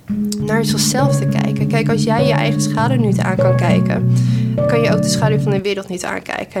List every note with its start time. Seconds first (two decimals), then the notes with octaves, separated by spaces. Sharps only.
0.10 G#3
0.40 D3
0.70 A3
0.99 C#3 C#5
1.29 G#3
1.59 D3
1.89 A3
2.18 D3 C#5
2.48 G#3
2.78 B2
3.08 F#3 A3
3.38 B2 C#5
3.69 F#3 A3
3.98 B2
4.28 A3
4.58 D3 D5
4.88 F#3 A3
5.18 C#3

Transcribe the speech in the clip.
naar zichzelf te kijken. Kijk, als jij je eigen schaduw niet aan kan kijken, kan je ook de schaduw van de wereld niet aankijken.